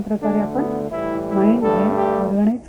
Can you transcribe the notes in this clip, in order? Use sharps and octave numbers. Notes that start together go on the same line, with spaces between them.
D2 D3 A3 D4
B3
A2 E3 G3 E4
E4
G2 D3 A3 A4
G4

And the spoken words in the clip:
प्रकारे आपण माइंड हे ऑर्गनाईज